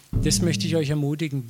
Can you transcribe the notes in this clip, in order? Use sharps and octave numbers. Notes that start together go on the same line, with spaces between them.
A2 G3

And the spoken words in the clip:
das möchte ich euch ermutigen.